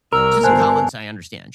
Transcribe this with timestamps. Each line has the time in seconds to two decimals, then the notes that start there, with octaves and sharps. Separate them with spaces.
0.13 C2 A#4 E6
0.44 G1 C5 G#5 A5 F#6